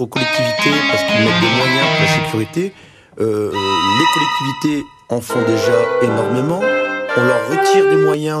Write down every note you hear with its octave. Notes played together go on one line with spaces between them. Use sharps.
D#4
D#5
G#3
C#4
D#5
G#3
F3
C3
E4
D#3
A#5 B5 D#6 E6
E3 G#3 C4 E4 A#4
C3 A3 A#4 B4
B2 D3 G3
G2 C4 D#4 C5
D4 A#4 C5 D5
G4